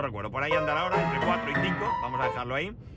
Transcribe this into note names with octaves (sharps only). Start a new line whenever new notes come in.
C5 D#5
E2 F3 G#4 E5 A#5 E7
A2 A#3 E5 A#6 F#7
F1 F2 C#3 A6 A#6
A#5 B5
A4 C5